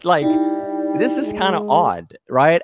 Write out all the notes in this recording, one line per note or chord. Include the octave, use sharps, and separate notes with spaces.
G3 D#4 E4
G#3